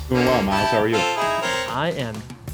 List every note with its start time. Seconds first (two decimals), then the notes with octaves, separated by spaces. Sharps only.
0.13 D3 A#3 C#4
0.50 E4 G4 A5
0.93 C4 F4 A4
1.16 D#4 E4 G#4
1.42 C4 A#4 C#5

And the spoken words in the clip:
Doing well, Miles. How are you? I am